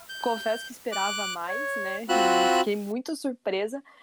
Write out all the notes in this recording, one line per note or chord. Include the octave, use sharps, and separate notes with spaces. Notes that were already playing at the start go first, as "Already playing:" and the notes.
G6
D6 F#6
C#5
C4 F4 F#4 B5 E6 F#6